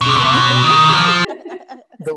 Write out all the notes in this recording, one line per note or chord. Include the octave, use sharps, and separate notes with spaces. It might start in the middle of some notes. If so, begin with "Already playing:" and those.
B2
C3
B2
C3
B2
D#3
E3
F3